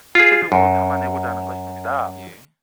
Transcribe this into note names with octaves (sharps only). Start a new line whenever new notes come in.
F4 G#4
F#2